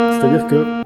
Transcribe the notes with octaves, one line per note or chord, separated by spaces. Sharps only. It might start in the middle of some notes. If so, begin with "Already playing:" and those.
Already playing: A#3
A#3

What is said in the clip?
C'est-à-dire que,